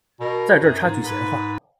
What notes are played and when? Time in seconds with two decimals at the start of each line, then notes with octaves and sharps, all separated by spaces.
0.20 B2 A#4
0.62 F#2 G#4
0.84 G#2
1.04 G#2 B4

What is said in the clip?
在这儿插句闲话，